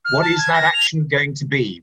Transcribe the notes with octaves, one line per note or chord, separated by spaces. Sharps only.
F6
A5
G#6
A#6
F7